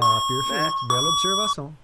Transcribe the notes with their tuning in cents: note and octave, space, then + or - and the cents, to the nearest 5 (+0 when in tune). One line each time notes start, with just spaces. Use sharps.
C#6 -30
C#6 +45